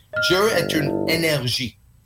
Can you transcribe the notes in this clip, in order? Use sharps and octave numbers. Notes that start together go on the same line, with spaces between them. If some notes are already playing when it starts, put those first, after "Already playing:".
D#5 F6
G1
E4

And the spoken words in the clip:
Dieu est une énergie